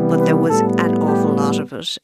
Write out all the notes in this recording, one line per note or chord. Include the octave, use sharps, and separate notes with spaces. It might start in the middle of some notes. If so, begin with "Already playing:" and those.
Already playing: C3 E3 G3 B3
B4
A2 G3 B3 A4
G4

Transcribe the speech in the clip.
but there was an awful lot of it.